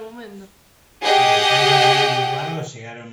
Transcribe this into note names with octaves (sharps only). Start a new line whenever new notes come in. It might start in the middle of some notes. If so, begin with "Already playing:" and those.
G4 G#4 D#5 F#5 G5 D#6